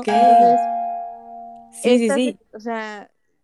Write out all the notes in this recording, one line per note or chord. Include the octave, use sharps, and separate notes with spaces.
A#3 F5 G5 G#5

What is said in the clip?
Ok. Entonces, Sí, sí, estas, sí. o sea,